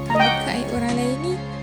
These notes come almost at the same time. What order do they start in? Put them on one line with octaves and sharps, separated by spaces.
A#5 D#5 G5 F#5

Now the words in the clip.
membuka aib orang lain ni